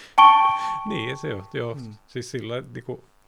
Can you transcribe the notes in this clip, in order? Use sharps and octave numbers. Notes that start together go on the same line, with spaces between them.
G5 A5 C#6 D7 G7